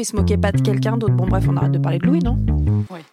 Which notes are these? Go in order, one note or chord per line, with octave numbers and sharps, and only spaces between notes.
F2
C3
B2
A1
C#3
C#3
F3
G#1
D2
G#2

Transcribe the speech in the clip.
Il se moquait pas de quelqu'un d'autre. Bon bref, on arrête de parler de Louis, non?